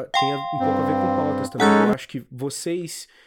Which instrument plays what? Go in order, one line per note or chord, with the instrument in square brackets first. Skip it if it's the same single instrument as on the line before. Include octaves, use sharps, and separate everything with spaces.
[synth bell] F5 G5 C6
[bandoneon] G2 C4
[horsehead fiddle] G#3 [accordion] C#4 D#4 A4 [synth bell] F#5 F#6 A6